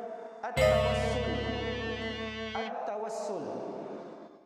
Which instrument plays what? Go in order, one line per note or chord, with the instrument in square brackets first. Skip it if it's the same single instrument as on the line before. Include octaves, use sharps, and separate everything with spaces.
[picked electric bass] C#2 G#2 [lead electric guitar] A3 [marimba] C5 [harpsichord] D#5 B5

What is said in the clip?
at-tawassul. At-tawassul.